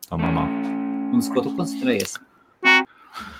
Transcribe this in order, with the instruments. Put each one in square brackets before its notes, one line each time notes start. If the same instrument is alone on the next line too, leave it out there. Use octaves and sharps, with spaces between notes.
[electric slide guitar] A3 C#4
[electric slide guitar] C4 F#5 A#5 [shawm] F#4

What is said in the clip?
Tomamā. Un uz ko tu koncentrējies?